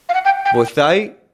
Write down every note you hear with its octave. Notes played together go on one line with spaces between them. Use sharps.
F5
F#5
G5
G5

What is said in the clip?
βοηθάει